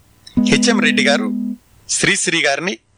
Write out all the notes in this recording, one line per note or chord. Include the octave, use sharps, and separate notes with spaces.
G#3 B3